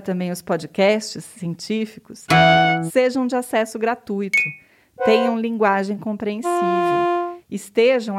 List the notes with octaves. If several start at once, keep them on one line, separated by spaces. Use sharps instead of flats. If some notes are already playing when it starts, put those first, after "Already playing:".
E3 F#5
C#7 D#7
B4 C5 F#5
F4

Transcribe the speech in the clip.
também os podcasts científicos, sejam de acesso gratuito, tenham linguagem compreensível, estejam